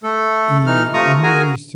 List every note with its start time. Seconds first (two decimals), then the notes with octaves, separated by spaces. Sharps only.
0.03 A3 A4
0.66 E3 D#4 F6
0.94 C3 A3 F4 A#5 C#6 D#6
1.23 F#4 G#4 A#4 G#5 A#5